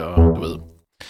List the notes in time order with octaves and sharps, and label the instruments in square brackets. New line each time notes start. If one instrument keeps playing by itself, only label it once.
[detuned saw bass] E2